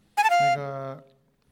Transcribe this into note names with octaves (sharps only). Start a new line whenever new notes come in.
G#5
A5
F5